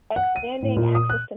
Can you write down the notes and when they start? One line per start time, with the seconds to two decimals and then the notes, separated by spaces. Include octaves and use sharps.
0.16 F#5
0.36 D#7
0.62 A2
0.76 A#2
0.95 D#6
1.09 F#6